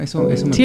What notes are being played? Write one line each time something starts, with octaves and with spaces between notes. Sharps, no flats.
C#3 F#3 A3 B4